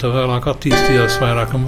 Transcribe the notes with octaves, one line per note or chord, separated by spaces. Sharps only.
G4 D5